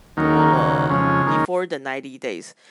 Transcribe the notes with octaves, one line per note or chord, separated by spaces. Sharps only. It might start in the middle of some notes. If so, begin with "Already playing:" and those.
D#2 D#3 F#3 A#3 C#4
D#2 C#3 F#3
F2 C#3 G#3 C#4
D#3 A#3 C#4 G#4